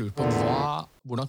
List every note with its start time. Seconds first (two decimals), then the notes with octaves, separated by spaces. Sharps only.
0.17 D3
0.20 A#2
0.22 E2